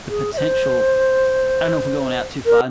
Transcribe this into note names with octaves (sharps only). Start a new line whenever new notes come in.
G#4
E5
C5
A#4